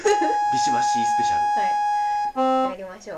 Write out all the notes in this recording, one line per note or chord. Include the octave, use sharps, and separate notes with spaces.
G#5
C4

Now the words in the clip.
ビシバシスペシャル。プはい。やりましょう。